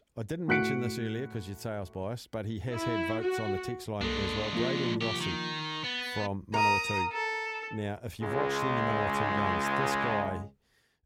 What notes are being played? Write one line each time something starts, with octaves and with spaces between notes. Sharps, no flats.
A2 F#4 F#6 B6 C#7 D7
E4
F#4
C2 G#3 A#3 D4 A4
F3 A#3 F4
C2 G4
D#3
B3 A6
A#4 A#5 D#6
A4
C#2 G#3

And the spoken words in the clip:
I didn't mention this earlier because you'd say I was biased, but he has had votes on the text line as well. Brayden Iose from Manawatu. Now, if you've watched any Manawatu games, this guy